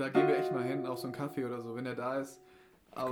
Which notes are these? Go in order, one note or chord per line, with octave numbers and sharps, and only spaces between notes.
F4 F#4 D#5